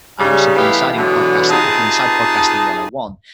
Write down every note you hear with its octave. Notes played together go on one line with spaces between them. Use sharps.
C#3 G3 D#4
E3 A3 B3 G4 F5
B2 D3 E3 F#3 G#3 B3
C3 D#4 F4 G#4 B4 A5